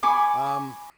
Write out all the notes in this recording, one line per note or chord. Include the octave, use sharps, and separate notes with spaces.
G#5 B5 C#6 D6